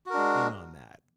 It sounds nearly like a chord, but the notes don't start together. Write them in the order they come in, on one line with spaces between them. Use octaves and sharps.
F#4 A#4 D4 G#3